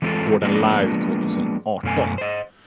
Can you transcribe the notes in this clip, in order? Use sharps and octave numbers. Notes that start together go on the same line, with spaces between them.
E3 G#3 C4 F4 A4
F3 G#3 A#3 B3 D4
F#2 B2 A3 F5 G#5
C5 D#5